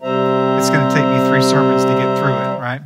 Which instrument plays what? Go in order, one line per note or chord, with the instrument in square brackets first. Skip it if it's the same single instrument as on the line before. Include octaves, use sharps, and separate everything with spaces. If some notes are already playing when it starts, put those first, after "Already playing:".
[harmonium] C3 G3 C4 C5 E5 A#5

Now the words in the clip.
it's going to take me three sermons to get through it, right?